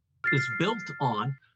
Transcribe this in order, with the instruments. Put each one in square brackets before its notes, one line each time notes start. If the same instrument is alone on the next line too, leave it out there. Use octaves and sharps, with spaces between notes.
[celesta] F6 A6 C7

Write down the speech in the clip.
is built on